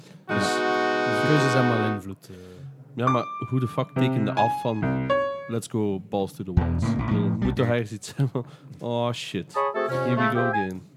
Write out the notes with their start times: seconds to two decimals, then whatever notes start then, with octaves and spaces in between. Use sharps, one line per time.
0.30 G#3 B3 D#4 F#4
3.07 D6
3.96 C3
4.37 G#5
4.82 C2
5.10 C#5
6.57 E2 B2
6.82 A2 C#3 A#3
6.99 A1
7.11 A2 F3
7.42 B1 G3
7.57 G2
9.55 G#4 C#5 A5 B5 C#6 D#6
9.74 A3 C4 F#4 G#4 A4
9.89 F2 C3 C#4
10.16 C#3 A3
10.34 C4 F4 G4 G#4 E5 G5
10.53 G#5